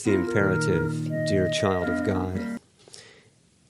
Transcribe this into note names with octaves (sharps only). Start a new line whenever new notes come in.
B3 E4 F4 A#5
A#4
A#2 D#3
D#5
B3 D4 F5
G3 A#3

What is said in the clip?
the imperative, dear child of God.